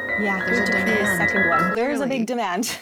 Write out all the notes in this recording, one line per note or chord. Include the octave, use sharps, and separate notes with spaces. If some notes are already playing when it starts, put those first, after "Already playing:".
Already playing: A#6
B6
G#6
B6
A#6
B6
G#6
A#6
B6
G#6
E6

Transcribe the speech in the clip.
Yeah, There's we had to demand, create a second one. Clearly, There's a big demand.